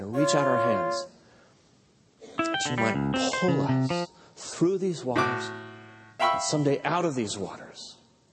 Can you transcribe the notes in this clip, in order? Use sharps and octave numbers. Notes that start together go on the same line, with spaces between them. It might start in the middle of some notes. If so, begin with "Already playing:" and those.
F4 C#5
E4
G5
D3
G3
C#2
C4
C5
C#3
C3
F3
A2 F#4 D6
E5 F5 G5 B5 C#6 E6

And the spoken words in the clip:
to reach out our hands that you might pull us through these waters and someday out of these waters